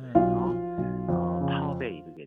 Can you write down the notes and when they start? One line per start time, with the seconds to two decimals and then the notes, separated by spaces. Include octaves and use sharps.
0.15 B1 F4
0.46 F3
0.78 B1
1.09 F2
1.41 C#3